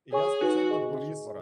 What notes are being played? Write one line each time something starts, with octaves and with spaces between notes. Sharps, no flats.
G#4 C#5 G#5 C#6
D#4 F#4 B4 G#5
G#4 D#5 G#5 C#6